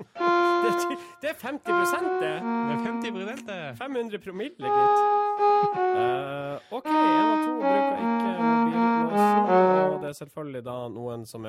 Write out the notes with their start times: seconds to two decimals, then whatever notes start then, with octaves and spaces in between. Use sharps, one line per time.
0.18 F4
1.67 F4
2.04 F#4
2.42 A#3
4.65 G#4
5.39 G#4
5.76 F#4
6.88 D#4
7.62 C#4
8.00 A#3
8.36 A#3
8.75 A#3
9.11 G#3
9.49 F#3